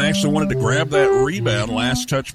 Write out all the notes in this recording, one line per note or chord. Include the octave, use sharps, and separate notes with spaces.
G3
C3
G4
A#2
B3